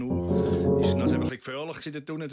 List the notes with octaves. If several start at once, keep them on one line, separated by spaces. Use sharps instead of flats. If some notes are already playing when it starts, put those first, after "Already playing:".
F2
C#3 F#3 A3
F2
C#3 F#3 A3
F#2
D#3 F#3 B3